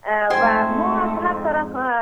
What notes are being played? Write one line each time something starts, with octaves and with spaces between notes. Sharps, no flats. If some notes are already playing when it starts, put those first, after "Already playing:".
F2 G#2 A3 C5 G5 G#5